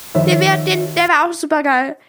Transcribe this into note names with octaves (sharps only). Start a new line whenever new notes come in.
D#3 F3 C#5 E5